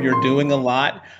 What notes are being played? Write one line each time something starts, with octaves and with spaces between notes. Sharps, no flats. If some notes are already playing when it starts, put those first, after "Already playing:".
Already playing: C#3 F3 A#3
C6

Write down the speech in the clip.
You're doing a lot.